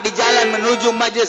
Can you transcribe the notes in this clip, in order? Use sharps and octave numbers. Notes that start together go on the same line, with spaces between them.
G4 A4 B4 F#5 G5
A#4 E5